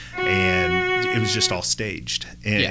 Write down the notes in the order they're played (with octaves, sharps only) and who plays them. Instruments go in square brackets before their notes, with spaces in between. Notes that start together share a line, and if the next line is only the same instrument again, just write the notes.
[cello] F#4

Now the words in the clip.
and it was just all staged and, Yeah.